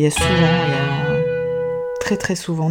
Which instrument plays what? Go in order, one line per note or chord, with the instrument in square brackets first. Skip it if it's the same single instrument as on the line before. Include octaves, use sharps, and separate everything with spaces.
[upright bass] E2 C3 [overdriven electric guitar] B4 G#5